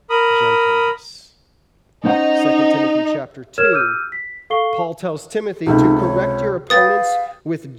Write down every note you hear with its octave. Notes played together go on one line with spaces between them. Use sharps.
A#4 B5 D#6
C#4 D#4 C5 F#5
A#4 C#5 E6 F6 G#6 E7
D6 E6 F6 G6 D#7
B6
A4 F5 C#6 C7 G7
C#2 C3 D#4 A4
C#5
B4 F5 G5 D#6 A6